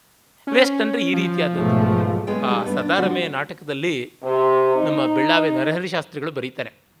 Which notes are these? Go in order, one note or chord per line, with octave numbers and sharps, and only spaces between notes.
C#4
F3
B1 G#2 A3
G#3 B3 C#4 G#4 G5
G3 A3 D#4
G2 B3
D4
A2 D3 F3 G3 C4 F#4
C3
D#4